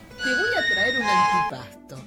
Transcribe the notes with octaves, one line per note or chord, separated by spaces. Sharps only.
F#6 G#6
A#6
G#5 C6